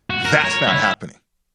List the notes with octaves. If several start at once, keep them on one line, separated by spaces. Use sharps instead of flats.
F#4
A#4
C#5
E4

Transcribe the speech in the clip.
that's not happening.